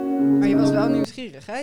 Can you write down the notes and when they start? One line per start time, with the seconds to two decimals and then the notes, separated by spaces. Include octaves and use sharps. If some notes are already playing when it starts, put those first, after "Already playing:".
Already playing: A#3 C#4 F#4
0.19 C#3
0.53 C#3 D#4
0.88 C#4